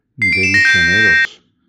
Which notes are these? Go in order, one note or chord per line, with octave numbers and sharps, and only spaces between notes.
C7
D7
E7
A#6
G6